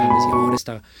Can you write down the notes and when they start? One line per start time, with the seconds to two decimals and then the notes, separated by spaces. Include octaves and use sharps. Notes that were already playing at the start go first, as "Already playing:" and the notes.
Already playing: B2 G#5
0.10 B5
0.32 B2 C#6